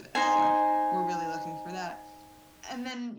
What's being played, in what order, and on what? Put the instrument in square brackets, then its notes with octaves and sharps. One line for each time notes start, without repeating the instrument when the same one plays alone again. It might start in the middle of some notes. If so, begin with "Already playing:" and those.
[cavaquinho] D#4 C5 G#5